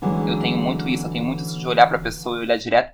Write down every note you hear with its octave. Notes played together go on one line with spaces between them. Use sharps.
D3 E3 F#3 G#3 A3 C#4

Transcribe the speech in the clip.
Eu tenho muito isso, eu tenho muito isso de olhar pra pessoa e olhar direto